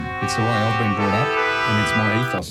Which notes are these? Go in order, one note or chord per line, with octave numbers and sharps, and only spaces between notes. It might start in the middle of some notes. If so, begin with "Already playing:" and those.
Already playing: C4 F#4
G4
B3 E4 G4 A4
B4